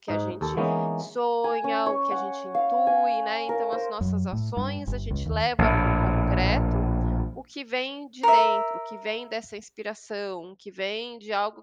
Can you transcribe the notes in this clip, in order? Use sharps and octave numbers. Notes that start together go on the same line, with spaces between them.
G#2 D#4
D#2 A4
E3 G#3 A#3 B3 C#4 D#4
G#5
C#4
C#5
F#5
F5
G#5
A#4
C5
F#2
A2
G2
G1
C#2
D#2
A#1 A2
A#4 E5